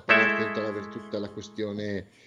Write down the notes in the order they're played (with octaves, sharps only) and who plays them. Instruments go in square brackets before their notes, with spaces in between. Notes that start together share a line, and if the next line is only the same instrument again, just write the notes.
[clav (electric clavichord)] G#3 A3 E4 A4 E5